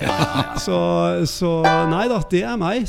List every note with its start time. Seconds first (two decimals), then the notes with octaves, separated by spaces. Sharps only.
0.09 D4
1.64 B4 D5 G5